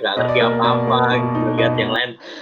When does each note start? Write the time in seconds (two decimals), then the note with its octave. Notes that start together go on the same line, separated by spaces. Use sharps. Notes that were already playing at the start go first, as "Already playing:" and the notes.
0.17 B2 D#5
0.28 D5
0.40 A#3 A#4
0.52 A#4
0.63 B2 D5
0.87 A#3
1.11 B2
1.35 D#4
1.58 B2 D#5
1.74 D#5
1.81 B2